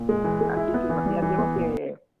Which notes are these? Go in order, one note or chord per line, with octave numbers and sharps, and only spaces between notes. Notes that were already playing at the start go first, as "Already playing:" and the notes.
Already playing: A#2
G#3
E3
G#3
E4
B3
E3
G3
E3
B3
A#2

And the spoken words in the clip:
Así que imagínate vos que